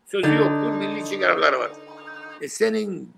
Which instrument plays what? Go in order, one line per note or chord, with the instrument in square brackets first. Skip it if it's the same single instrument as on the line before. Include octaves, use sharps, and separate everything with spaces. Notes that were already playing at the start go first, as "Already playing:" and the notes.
[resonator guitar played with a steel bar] D3 D4 D#4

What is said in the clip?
sözü yoktur, milli çıkarları vardır. E, senin